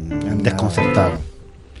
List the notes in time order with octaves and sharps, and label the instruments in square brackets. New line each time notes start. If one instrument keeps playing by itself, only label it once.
[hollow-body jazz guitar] A2 D3 D4
[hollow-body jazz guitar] B2 D3 [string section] F3 B3 [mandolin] A4 B4